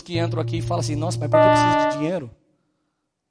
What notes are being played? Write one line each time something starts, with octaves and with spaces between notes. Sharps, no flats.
A#2
D4 D#5